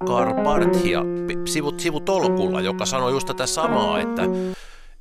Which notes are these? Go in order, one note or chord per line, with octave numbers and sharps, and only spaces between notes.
F#3
C4
G#3
F3
F#3
F3
F#3
A#3
G#3
A#3
F#3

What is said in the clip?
Karl Barthia sivut, sivutolkulla, joka sanoi just tätä samaa, että